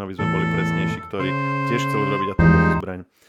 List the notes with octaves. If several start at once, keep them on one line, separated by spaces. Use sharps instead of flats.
E2 A2 A4
C#3 C5
E2 F3 G3 G#3 D#4 C5